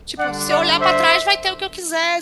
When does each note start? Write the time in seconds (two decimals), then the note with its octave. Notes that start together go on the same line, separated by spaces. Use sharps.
0.18 D3 G3 D4 D5 F#5
0.48 D5 F#5
0.79 C5 E5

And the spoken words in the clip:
Tipo, se eu olhar para trás, vai ter o que eu quiser.